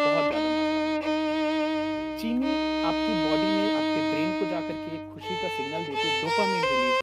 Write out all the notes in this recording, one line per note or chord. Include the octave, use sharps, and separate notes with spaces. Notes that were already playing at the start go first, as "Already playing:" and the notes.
Already playing: D4
D#4
D#4
D#4
A4
A4
A#4
C5